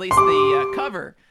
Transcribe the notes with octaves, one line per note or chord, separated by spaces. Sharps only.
C6
G4 D6